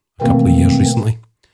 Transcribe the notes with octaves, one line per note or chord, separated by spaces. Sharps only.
B2 D#3 E3 A3 A#3 C4